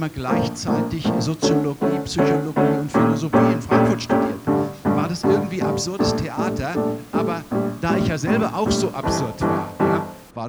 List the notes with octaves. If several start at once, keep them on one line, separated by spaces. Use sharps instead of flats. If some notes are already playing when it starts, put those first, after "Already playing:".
A#1 A2 F3 A#3
A#1 A2 F3 A#3
A#1 A2 F3 A#3
D2 D3 A3 C#4
D2 D3 A3 C#4
D2 D3 A3 C#4
D2 D3 A3 C#4
A#1 A#2 A3 C#4 G4
A#1 A#2 A3 C#4 G4
A#1 A#2 A3 C#4 G4
A#1 A#2 A3 C#4 G4
A1 G2 D3 G3
A1 G2 D3 G3
A1 G2 D3 G3
A1 G2 D3 G3
A#1 A2 G3 D4 A4
A#1 A2 G3 D4 A4
A#1 A2 G3 D4 A4
A#1 A2 G3 D4 A4
A#1 A2 G3
A#1 A2 G3
A#1 A2 G3
A#1 A2 G3
G1 F2 E3 G3
G1 F2 E3 G3
G1 F2 E3 G3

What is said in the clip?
man gleichzeitig Soziologie, Psychologie und Philosophie in Frankfurt studiert. War das irgendwie absurdes Theater, aber da ich ja selber auch so absurd war, ja, war